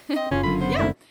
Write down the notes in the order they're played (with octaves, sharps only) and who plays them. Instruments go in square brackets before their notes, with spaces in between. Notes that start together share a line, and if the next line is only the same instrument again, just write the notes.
[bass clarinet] C4 [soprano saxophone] D#5
[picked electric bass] F#1 C#3 [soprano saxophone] C#4 [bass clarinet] F4
[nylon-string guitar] F#2 D3 [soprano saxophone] B5
[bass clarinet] B3 [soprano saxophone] C5
[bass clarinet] C2 [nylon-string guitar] D#3 A3 C4 [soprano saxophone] E4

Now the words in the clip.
ja,